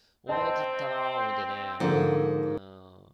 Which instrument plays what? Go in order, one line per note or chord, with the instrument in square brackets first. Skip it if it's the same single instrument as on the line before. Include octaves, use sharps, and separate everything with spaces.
[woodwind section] C4 [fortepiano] D#5 A5
[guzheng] G#2 A#3 [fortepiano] D3 F3